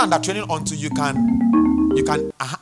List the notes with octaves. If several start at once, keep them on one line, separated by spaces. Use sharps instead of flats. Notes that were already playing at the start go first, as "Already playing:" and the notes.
Already playing: D#4
A#2
G3
A#2
G3
A#2
G3 C4
A#2
A#3
G3 C4
G3 A#3
D#4
D#2
C4
D#2 D#4
D#3 G4
G3
A#4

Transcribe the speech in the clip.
under training until you can, you can,